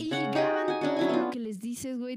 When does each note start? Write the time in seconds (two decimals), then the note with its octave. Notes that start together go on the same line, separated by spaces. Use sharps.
0.11 C#3 C#5 F#5
0.35 D#4 G4 G#4 D#5
0.68 F#4 G#5
0.81 C#4 D4 F#4
0.97 F#3 E4 G#5
1.09 B3 F4